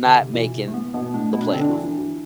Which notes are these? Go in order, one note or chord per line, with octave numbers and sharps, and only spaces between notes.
D3
C3
B2 E3
C3
A3
B3
B2 B3
A2 D4
B2 E4
D4
D3 C4
D4
E3
E3
E3